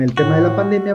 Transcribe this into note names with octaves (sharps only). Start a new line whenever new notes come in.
A2 F#4